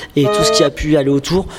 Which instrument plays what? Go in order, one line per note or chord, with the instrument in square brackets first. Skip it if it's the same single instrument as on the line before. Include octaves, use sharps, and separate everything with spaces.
[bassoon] G#3 [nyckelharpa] D#5
[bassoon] A3